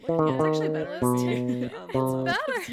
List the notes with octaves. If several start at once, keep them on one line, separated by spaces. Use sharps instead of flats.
E3
D#3
C3
D#3
B2
C3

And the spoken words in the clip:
looking. yeah, it's it actually a better to be um, It's alone better.